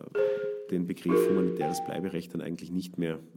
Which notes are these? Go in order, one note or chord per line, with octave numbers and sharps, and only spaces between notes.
G#4 C5
D#4 F4 F#4 G#4 A#4
G5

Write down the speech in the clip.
den Begriff humanitäres Bleiberecht dann eigentlich nicht mehr